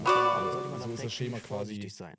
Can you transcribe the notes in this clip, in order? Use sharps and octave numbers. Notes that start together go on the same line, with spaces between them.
B3 F#4 D5